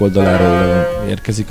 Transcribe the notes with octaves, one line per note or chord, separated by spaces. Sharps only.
C#3
F3
E3
F3